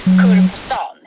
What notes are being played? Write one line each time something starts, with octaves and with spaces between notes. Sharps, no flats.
F#3